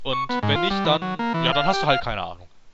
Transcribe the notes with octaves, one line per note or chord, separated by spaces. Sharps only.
C#6
B3
G#2
F4
G3
E3
F#3
A#3
E3
F5
G4
F5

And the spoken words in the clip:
Und wenn nicht, dann, ja, dann hast du halt keine Ahnung.